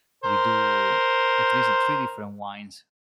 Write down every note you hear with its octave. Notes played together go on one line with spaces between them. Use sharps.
A#4 C5